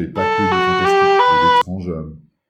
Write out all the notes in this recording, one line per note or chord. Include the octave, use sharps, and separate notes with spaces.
A4
F#4
G4
B4